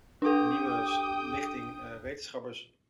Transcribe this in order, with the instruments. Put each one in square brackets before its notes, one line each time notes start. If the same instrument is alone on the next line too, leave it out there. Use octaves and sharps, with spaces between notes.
[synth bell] D4 A4 [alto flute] G4 [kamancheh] G5 D#6